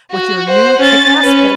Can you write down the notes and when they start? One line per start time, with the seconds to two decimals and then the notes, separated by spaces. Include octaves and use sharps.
0.12 F#4
0.48 C5 F#5
0.80 C#4 A6
1.23 C#4 B4